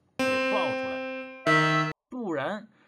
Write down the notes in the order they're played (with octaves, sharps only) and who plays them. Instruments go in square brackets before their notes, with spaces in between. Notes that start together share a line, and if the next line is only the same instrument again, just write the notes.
[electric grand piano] C4
[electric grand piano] D#3 [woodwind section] E5